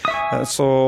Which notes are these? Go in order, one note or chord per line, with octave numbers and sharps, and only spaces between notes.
E5 G#5 C#6 D#6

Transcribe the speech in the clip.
Eh, så